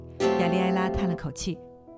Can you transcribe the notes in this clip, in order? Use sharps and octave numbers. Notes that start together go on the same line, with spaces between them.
F#3 A3 C4 F4 G4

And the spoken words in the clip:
亚利埃拉叹了口气。